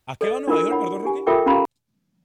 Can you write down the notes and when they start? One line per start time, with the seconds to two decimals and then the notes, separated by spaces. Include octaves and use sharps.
0.21 A4 D5 D#5
0.48 D4 E4 F4 A#4
0.70 C#5 F#5 B5
1.05 G4 G#5
1.27 F4 A4 A#4 E5 G5 D6
1.46 C#4 F4 G4 F5 A#5 B5